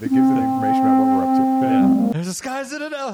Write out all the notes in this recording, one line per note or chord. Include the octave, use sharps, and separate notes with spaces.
C#4
C4
G3
G#3
A#3